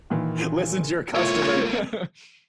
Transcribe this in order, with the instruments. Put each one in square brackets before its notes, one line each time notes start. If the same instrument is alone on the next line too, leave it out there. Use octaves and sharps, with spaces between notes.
[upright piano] A#2 D#3 E3
[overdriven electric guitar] A3 A#3 [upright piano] E4 [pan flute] F4 [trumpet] C#5